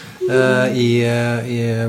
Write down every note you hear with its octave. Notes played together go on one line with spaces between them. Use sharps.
F#4
G4
G#3